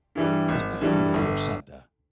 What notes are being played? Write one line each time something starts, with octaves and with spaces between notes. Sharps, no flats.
G2 E3 G3
G#1
G2 E3 G3
G1